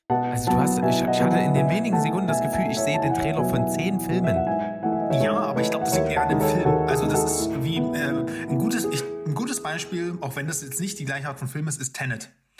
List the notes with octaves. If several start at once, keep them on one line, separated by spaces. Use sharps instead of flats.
B2 F#5 A5
F#3 B3 F#5 A5
B2 E5 G#5
D#5 F#5
F#3 B3
D#5 F#5
B2 E5 G#5
A3 F#5 A5
B2 E5 G#5
E5 G#5
A3
C#5 E5
A5
E2 G#5
F#5
C#5 E5
B2 F#3 E5 G#5
E5 G#5
E2
B2 F#3
E5
F#5
G#2 E5 G#5
E3 A3 F#5
E5
D#5
C#5 E5
G#2 A4 C#5
E3 A3 B4 D#5
F#5
D#2 C#5 E5
F#5 A5
D#3 G#3
A4 C#5
D#2 F#4 A4
G#4
D#3 G#3
F#4 A4
A2
E3 B3
A2
E3 B3
G#4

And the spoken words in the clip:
Also du hast, ich, ich hatte in den wenigen Sekunden das Gefühl, ich sehe den Trailer von zehn Filmen. Ja, aber ich glaube, das liegt eher an dem Film. Also das ist wie äh, ein gutes, ich, ein gutes Beispiel, auch wenn das jetzt nicht die gleiche Art von Film ist, ist Tenet.